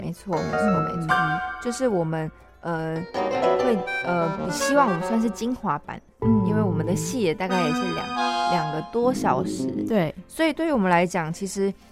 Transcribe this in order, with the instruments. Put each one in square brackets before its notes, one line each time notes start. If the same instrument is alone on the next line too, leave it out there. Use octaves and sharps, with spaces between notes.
[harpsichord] F#2 C#4
[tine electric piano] D#5 F#5 F6
E6
[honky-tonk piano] F#5 C6 D6 F6 G6
[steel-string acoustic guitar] A#4
G2 F#3 A#3 D#4
D3 C4 C5
F3 F#3 B4 D5 E5
G4 D5
[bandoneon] G5
C3
G3
D#2
D4
C#5
F3
G4
F#3
[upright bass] A2 A#3 [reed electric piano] G4 A4 B5
[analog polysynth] B3 D#6 G6
[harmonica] F4 G#5
[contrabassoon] D#1
G#1
F#3
G#2
C3
G#2